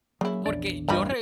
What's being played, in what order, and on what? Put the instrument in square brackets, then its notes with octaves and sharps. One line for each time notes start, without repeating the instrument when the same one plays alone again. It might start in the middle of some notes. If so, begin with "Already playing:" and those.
[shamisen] C#3 E4 [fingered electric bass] F#3 A#3
[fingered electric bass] A#1 E2 D4 [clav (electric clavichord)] D5
[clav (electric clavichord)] G2 G3 D#5 [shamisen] F3 B5